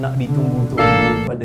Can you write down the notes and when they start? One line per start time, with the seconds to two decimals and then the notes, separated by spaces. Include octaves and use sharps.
0.25 D3
0.78 A1 A#3 D4 A4 C7